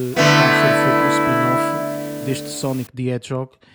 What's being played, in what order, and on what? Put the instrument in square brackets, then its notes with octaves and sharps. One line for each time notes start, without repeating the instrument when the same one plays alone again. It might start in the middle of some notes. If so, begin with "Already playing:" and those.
[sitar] D3 A3 B3 [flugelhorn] E4